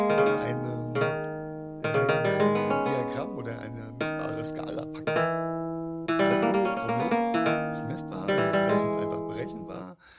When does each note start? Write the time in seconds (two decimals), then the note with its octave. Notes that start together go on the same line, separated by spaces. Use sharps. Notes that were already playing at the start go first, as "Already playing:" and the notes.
Already playing: G#3 A#3
0.10 D#3
0.18 C#3
0.26 D#3
0.95 C#3
1.01 D#3
1.84 D#3
1.94 C#3
2.09 D#3
2.25 G3
2.40 G#3
2.55 B3
2.70 C#4
2.86 B3
4.01 D#3
5.07 D#3
5.16 E3
6.08 E3
6.19 G3
6.31 B3
6.42 A#3
6.54 A#3
6.65 C#4
6.77 C#4
6.89 A#3
7.00 B3
7.11 A#3
7.34 E3
7.46 D#3
8.28 G3
8.38 E3
8.53 G3
8.69 G#3